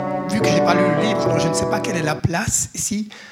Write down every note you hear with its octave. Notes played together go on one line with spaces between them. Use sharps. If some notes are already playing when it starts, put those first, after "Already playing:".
Already playing: C#3 F#3 G3 D4 F#4
B2 D3 G3 D4
D3
E3
B2 G3 D4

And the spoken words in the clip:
vu que j'ai pas lu le livre, alors je ne sais pas quelle est la place ici.